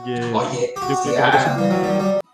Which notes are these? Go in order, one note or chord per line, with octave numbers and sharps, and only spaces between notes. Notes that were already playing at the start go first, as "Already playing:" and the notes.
Already playing: F#4
G4
F#4
D4
C4
A#3
G3
F#3
G3
G3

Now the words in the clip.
que Oye, yo creo que por eso ah, te-